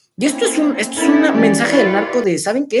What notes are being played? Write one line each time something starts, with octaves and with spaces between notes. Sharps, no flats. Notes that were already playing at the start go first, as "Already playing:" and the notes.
A#3 C4 C#4 E4
B3 C#4 D#4 E4 A4 A#4
E3 F#3 G#3 C#4 G4 D5
E4 F4 G4 B4 C#5 D5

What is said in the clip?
Y esto es un, esto es mensaje del narco de, ¿saben qué?